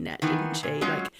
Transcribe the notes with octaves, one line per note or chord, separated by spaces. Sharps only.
D#3 E3 B3
A#2
F#3 G#3 C#4 F4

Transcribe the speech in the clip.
net, didn't she? Like